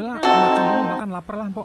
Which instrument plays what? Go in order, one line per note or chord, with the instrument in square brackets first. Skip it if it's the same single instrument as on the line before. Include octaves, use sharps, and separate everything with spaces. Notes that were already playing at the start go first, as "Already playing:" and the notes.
[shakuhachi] C4 [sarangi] D#4 [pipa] F#4 A4